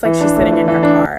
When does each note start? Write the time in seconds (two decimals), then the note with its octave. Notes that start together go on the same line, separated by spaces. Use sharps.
0.05 E3
0.21 D4
0.36 A3
0.52 E3
0.68 E3
0.83 D4